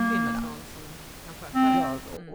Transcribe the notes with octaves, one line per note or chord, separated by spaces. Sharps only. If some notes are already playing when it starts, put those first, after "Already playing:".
Already playing: A#3
C4